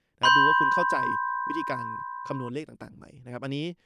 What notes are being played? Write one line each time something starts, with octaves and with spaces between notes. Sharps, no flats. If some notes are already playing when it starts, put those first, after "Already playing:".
B5 C6 G6